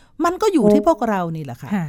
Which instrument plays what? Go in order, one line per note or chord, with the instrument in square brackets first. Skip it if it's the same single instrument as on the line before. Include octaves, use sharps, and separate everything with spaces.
[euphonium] G#3